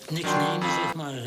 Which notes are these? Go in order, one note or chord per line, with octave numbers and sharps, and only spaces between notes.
D#3 F#3 D4 G5 C6
F2 F3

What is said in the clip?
Niks nemen, zeg maar.